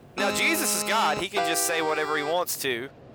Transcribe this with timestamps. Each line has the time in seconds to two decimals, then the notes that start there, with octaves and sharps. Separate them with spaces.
0.18 G#3 C4 E6
1.37 E4 G4 B4 F5